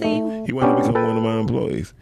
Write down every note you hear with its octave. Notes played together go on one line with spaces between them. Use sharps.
A3
B3 C#4 D4 G4
A4 B4 G5 A5